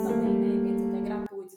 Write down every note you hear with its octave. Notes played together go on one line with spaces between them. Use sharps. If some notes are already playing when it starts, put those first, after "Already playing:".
Already playing: G3 A3
A#3
G3